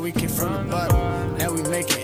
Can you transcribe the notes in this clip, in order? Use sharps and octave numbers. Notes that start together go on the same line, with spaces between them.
E1 G#2 C#3 A#3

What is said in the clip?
we came from the bottom, now we making